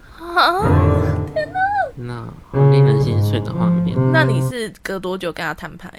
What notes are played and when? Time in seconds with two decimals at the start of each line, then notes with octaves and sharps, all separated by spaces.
0.60 F1 F2 A2 D3 D#3
2.54 C#3
3.06 G#2
3.51 F3
3.92 C3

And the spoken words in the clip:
啊？那好令人心碎的画面。那你是隔多久跟他摊牌？